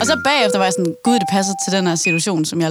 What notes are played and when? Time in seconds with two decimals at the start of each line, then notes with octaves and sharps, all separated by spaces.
0.06 F6
0.40 B4
1.06 G5
2.05 D#7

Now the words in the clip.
Og så bagefter var jeg sådan, gud, det passer til den her situation, som jeg